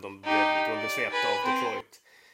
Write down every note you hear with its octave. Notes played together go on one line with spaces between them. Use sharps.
D#4 G4
D5
B4 G#5
C4 C5